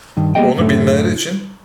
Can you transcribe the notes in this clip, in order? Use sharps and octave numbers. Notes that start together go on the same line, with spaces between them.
G2 D#3
G3 A#3 B3 G#4 D#5 G5
F#2 A2 D3 A3